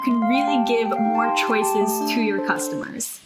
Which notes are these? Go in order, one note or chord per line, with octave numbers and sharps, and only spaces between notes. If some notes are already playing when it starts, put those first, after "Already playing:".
Already playing: C6
A3
F5
A3
G5
G4 A5
A#3
G4 G5
F5
D#4 G5
A5
G4 C6
G4
G5
G4 A5
A3
D4
D4
A4 C5
D4 C5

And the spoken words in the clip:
can really give more choices to your customers.